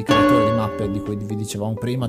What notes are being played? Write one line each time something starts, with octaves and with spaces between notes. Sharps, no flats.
D4 C#5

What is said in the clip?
i creatori di mappe di cui vi dicevamo prima.